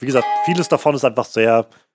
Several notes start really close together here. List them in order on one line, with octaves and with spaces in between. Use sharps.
D#5 G4 G#4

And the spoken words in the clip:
Wie gesagt, vieles davon ist einfach sehr